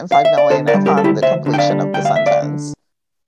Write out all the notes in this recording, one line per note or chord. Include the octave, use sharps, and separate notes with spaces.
F5
E5
D5
D3 A4 C5
A#4 D5
G3
G4 A#4
D2 A4
E4 G4
D2 C5 E5
D3
G5
D5 F5
G3
D2 G5
F5
D2 E5
D5 F5
D3